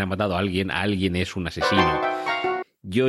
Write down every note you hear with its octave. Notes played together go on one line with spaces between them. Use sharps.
B4 C5 D5 F#5
D#4 F#4 G5 A5 C6 C#6
E5 G5
F5 A#5 C#6
F#4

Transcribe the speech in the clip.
ha matado a alguien, alguien es un asesino. Yo